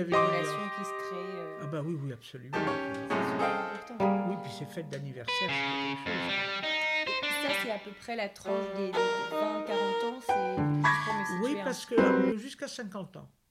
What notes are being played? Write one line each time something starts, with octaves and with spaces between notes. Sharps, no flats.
G4 D#5 C6 D6
E2 D#3 G#3 G4 A5
C#4 G4 C#5
F#2 A2 C3 G#3 C#4
G#4 A4 C5 D#5 F5 G5
G3 A#3 G#4
B4
C#3
F2
G3
D#4
C5
D4
G3
G3
A#4
D#4
A#4
B4 G5
D3
B5 C#6 D6 G#6 A#6 B6
A5
F#3 G3 C4 A#4 B4